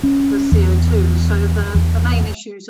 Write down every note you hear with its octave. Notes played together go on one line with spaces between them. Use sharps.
C#4
E2
E2